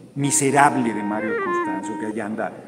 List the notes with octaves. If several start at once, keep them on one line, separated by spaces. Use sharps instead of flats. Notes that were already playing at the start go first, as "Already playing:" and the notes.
D#4
D4
D#4
C5
A#4
G4
F4
D#4
D#4